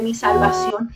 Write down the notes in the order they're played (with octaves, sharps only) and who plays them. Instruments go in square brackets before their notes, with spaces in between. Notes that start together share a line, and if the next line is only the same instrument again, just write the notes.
[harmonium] E2 F#4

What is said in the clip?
mi salvación